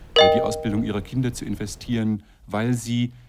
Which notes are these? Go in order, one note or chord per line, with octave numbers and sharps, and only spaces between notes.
A#4 D#5 G5